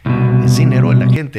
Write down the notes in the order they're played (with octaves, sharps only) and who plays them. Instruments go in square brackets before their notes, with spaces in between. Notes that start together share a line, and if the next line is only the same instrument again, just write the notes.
[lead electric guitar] C2 B2